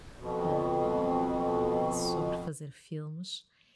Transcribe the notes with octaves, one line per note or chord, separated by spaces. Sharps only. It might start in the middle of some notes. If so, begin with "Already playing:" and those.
F2 B2